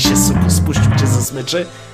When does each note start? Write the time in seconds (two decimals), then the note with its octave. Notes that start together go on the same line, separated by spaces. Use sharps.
0.05 B1 G3 D4
0.34 F2 D#3 G#3
0.75 C2 G#2 C#3 G#3
0.91 G#2 C3 D#3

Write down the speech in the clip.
się, suko. Spuścił cię ze smyczy?